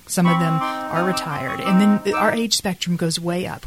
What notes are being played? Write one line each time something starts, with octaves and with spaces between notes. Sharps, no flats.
C4 B5 C#6
D#4 C6 D6
C4 D#6 F6
D6 E6
C4 C6 D6
C#6 D#6
D#4 D6 E6
D#4
D6 E6